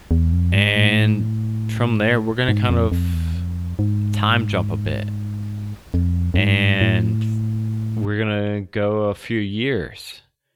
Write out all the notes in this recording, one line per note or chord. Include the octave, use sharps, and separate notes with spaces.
E2
F2
G#2
A2
G#2
F2
F2
E2
F2
G#2
F2
F2
G#2
A2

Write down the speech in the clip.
and from there we're going to kind of time jump a bit. And we're going to go a few years